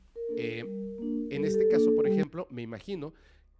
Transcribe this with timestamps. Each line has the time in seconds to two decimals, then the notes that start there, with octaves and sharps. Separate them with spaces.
0.16 A#4
0.28 A#3 D4 A4
0.40 A#4
0.63 G3
0.98 A#3 D4
1.34 G3 A4
1.45 G4
1.54 A4
1.70 A#3 D4
2.05 G3 G4